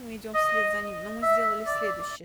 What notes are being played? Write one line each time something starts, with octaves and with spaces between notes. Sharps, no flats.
D#5
E5
D5